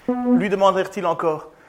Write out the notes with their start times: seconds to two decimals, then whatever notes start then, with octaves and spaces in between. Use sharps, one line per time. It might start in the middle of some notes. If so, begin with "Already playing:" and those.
0.08 B3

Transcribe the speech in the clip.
Lui demandèrent-ils encore.